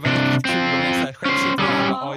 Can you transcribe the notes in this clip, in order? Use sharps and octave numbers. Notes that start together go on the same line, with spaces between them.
C3 D4
C4 F4
C#4 C5
G3 C#4